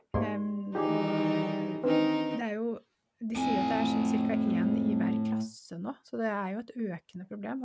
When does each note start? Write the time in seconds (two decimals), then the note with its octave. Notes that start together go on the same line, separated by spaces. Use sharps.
0.14 G#2 A#3 G4 D5 G5 C6
0.75 D#3 E3 D#4 F4 G4 G#4 D5 D6
1.84 D#3 C4 D4 D#4 B4
3.36 F2 A2 G#5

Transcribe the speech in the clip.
um, og det er jo De sier jo at det er sånn ca. én i hver klasse nå, så det er jo et økende problem.